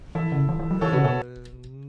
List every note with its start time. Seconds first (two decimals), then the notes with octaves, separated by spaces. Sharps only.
0.15 E3 E4 A4
0.32 C#3
0.49 E3
0.59 E3
0.71 F#3
0.81 E3 A4 C#5
0.92 C#3 F#4 B4
1.04 B2 A4 C#5